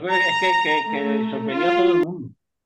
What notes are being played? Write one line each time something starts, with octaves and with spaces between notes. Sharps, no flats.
A#5
A3
F4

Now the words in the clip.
creo que es que, que, que sorprendió a todo el mundo.